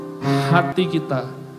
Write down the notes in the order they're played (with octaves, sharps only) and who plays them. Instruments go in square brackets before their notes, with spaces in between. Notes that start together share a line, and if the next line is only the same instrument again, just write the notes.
[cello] C#3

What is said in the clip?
hati kita